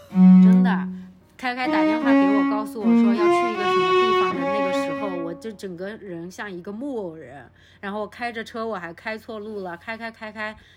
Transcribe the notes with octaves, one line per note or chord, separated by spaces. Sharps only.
F#3
D#4
C#4
A#3
F4
F#4
C#4